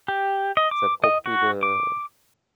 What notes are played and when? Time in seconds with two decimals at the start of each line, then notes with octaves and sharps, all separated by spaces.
0.08 G4
0.57 D#5
0.71 D6
1.04 D#5
1.26 F#4
1.63 D6